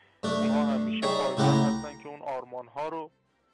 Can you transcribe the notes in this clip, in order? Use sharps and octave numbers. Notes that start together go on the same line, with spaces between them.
G2 A3 D4
G3 D#4 G#4 C#5 E5
C#2 A2 E4 G4 F#5 A#5
A#5